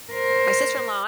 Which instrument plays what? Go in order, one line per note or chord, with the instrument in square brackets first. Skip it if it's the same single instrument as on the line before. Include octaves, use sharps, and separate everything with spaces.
[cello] A#4 C5